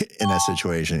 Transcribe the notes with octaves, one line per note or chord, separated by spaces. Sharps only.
G5 A5 C#6